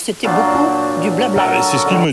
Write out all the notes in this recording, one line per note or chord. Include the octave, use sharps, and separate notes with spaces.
A#2 F#3 D4 G5
F#3 A4 A#4 A5
D3 D#3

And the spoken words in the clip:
c'était beaucoup du blabla. Ah, c'est ce qu'ils me